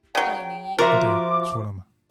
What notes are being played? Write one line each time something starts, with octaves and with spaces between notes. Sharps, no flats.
C#3 F#3 G5
F3 F4 F#4 A#4 E5 D6